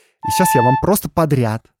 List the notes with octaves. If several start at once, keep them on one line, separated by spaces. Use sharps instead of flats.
A5